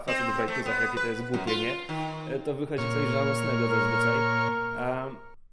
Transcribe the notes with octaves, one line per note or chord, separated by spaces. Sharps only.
C4
A3
B3
B4
F#2
F4
D#3
A#2 C#5 F6
A#4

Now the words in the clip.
facet w rajtuzach, jakie to jest głupie, nie? E, to wychodzi coś żałosnego zazwyczaj. Um,